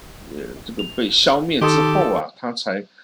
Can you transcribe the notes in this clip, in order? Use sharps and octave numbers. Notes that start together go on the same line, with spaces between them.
F7
D#3 D#4 G4 A4 C6 D#6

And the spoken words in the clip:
呃，这个被消灭之后啊，他才